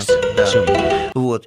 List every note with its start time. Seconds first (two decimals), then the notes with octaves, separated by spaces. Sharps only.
0.09 B4
0.23 A#4
0.38 B4
0.53 B4
0.68 G4
0.75 E4
0.79 F#4
0.90 G4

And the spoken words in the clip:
Скорость да. всем, да. Вот.